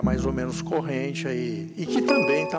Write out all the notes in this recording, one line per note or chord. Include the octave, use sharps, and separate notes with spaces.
C#2 E3
B3 F#4 G#4
C#5 A5 D#7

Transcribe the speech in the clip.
mais ou menos corrente aí e que também está